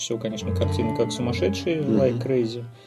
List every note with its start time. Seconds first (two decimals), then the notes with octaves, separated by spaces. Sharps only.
0.20 A3
0.40 F#2
0.60 D3
0.79 D4
1.00 A3
1.19 F#2
1.38 C#4
1.58 C#3
1.78 G3
1.98 E4
2.16 C#4